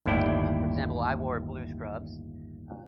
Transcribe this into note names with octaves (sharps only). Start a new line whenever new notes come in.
G1 D#2 A2 E4 D5 G5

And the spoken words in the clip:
Uh, for example, I wore blue scrubs, uh,